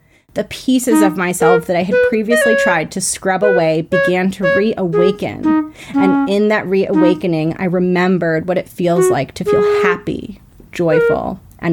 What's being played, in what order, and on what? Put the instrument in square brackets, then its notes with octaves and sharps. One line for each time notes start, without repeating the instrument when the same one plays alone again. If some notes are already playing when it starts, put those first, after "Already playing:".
[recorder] D#4
A#4
B4
D#5
C#5
B4
C#5
C#5
G#4
D#4
C#4
D#4
F#4
G#4
B4
A#4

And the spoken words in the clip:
The pieces of myself that I had previously tried to scrub away began to reawaken. And in that reawakening, I remembered what it feels like to feel happy, joyful, and